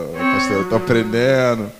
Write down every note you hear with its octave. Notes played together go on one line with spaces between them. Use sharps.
C4 C#5
F#3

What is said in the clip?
pastor, eu estou aprendendo.